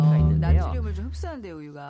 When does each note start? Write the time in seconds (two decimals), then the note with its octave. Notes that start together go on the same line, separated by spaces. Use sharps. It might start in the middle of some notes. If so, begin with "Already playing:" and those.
Already playing: D#3
0.19 D#2
0.49 D#2